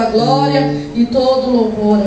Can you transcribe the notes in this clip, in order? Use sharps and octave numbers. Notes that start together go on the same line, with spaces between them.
D3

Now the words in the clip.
a glória e todo o louvor.